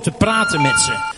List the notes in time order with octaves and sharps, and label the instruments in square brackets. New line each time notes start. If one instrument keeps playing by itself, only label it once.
[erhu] F6
[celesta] A5 D7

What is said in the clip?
te praten met ze.